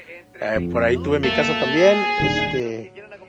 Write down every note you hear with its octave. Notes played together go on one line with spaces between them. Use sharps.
F2
A#3 A4 E5
G#4
D#1 D#3 D4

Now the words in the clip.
Eh, por ahí tuve mi casa también. Este,